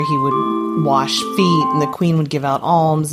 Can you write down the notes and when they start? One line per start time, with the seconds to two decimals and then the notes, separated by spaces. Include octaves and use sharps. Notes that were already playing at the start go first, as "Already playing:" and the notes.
Already playing: C6
0.31 A3 E4 G4 D6
1.17 C4 A4 D6
1.39 C6
1.61 G5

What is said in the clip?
He would wash feet, and the queen would give out alms.